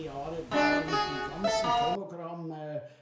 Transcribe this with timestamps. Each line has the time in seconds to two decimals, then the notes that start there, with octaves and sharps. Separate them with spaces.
0.51 G#3 D4 F#4
0.88 F#4 G#4
1.44 A4 E5
1.64 A#3